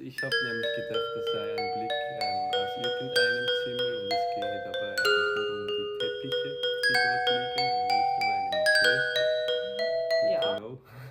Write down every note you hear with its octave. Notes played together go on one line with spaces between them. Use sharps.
A6
A#4 G#6
D5
A#4
A#4
F#5
D5
F#5
B4
B4
B4 G6
B4
B4
F5
C5
C5
F#6
G#4 F6
G#4
G#4
B4
B4
B4
G#6
F#5 G6
B4
F#5
G5
G5
D#5
G#6
G6
B4 F#6
D#5
B4
E5
E5
B4